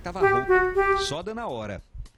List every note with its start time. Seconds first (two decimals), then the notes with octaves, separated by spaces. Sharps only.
0.21 G4
0.48 F#4
0.75 G4